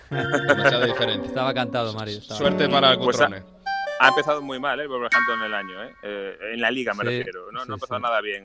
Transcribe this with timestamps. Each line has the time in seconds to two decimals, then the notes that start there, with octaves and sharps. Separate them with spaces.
0.12 C#3 F4 A#4 F5 G6 A6
0.88 G4 C5 D5 G#5 A#5
1.12 B3 C#4
2.44 F#3 G#3 A3 D4
3.66 G5
3.87 D5
4.04 F#4 D5 G5 C6
5.12 C#6 F6 G6 A#6 C#7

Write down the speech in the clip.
demasiado diferente. Estaba cantado, Mario. Suerte para el pues Cutrone. ha, empezado muy mal ¿eh? el Wolverhampton en el año, ¿eh? eh en la liga me refiero, no, no ha empezado nada bien.